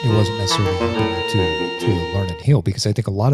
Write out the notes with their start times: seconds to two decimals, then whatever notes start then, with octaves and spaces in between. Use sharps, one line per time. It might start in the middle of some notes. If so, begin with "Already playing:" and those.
Already playing: A#4
0.08 F3
0.50 E3 A4
0.65 D#3
0.80 A#2
0.94 A2 A#4
1.38 F#2
1.58 F2
1.80 F2 A#4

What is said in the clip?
it wasn't necessarily helping you to to learn and heal because I think a lot